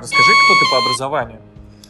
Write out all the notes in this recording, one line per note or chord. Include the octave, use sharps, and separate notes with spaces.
C#6
C6